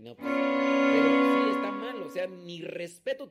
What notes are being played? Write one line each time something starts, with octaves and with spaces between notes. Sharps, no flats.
B3 C#4 D4 F4 B4 C#5